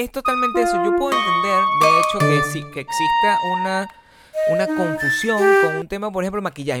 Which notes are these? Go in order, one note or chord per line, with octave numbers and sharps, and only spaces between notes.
D#6
F4
D#5 C#6
D#5 D6
D3 D5
A#5
D#5
D#4
A6
G4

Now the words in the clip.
Es totalmente eso. Yo puedo entender, de hecho, que sí, que exista una, una confusión con un tema, por ejemplo, maquillaje.